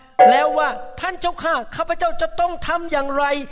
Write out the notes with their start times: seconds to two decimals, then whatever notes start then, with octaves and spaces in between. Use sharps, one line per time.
0.19 B4 C5 D5 F#5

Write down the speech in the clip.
แล้วว่าท่านเจ้าข้าข้าพเจ้าจะต้องทำอย่างไร